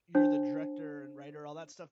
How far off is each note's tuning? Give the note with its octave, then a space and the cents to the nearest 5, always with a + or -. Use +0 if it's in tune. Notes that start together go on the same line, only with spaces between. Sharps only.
D4 +0 C5 +25 A5 -35